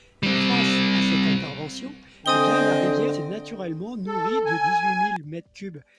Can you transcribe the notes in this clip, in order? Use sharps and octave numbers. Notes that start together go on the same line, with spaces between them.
G3 C4
D3 C4 D#5 G5 G#5 D#6 G7
A4
G#5